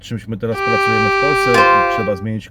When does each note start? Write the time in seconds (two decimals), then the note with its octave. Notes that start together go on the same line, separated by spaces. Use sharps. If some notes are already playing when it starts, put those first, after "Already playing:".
0.56 G4
1.54 F4 C5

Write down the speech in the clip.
czymś my teraz pracujemy w Polsce. Trzeba zmienić